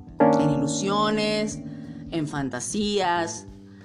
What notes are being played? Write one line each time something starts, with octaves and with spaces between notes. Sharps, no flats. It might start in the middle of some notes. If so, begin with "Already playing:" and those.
D#3 A#3 C#4 D4